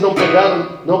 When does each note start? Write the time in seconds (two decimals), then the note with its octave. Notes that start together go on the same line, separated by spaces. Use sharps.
0.16 D#4 E4 G4 G#4 B4 C#5